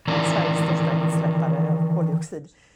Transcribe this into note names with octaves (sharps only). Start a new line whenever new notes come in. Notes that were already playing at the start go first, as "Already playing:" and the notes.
D#3 E3 A#4 D5